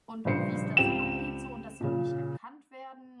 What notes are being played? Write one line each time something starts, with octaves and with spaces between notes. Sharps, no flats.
A#1 G2 C#3 C5 C7 C#7
C#2 C4 G4 G5 E7
A#2 C#3